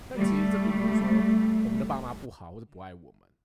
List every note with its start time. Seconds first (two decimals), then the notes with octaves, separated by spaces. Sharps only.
0.16 G3 A3